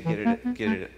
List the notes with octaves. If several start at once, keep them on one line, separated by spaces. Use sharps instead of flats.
E3
A#3
B3
A3